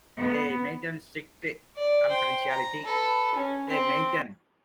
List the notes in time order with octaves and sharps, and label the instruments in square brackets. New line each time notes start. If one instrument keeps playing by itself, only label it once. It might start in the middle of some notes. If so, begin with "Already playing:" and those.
[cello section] B3
[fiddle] D5
C5 G5
A#5
A4 B4
C#4
C4